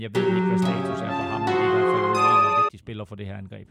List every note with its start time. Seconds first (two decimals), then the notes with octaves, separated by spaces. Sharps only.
0.15 F#3 G4
0.62 C#3 C#4 G4 E5
1.06 F4 A5
1.47 F3 E4 F#4 G#4 C6
2.15 G#4 D5 A5 D#6